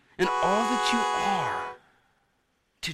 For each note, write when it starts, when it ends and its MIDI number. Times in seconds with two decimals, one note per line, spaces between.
0.23 1.70 66
0.23 1.70 68
0.23 1.70 71